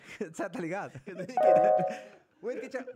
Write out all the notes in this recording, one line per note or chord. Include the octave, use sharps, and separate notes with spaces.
C5 C#5 D#5 F#5